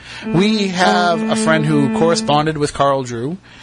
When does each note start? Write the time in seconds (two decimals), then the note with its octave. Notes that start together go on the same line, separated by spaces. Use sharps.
0.23 A3
0.82 G#3
1.12 A3
1.70 A3